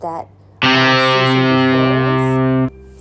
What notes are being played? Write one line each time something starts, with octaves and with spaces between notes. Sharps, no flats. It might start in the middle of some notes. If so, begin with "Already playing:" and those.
C3 C4